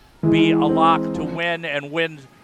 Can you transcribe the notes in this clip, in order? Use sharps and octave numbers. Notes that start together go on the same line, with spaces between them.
E3 G#3
C4
F3